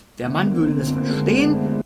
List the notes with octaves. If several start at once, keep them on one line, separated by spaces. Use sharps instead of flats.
D3 A3 B3
D3 A#3 C4
D3 A#3 C4
F2 A#3 C4
D3 G#3 A#3
D3
B3
C4
D3 A3 B3
G3 A3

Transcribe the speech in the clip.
Der Mann würde das verstehen.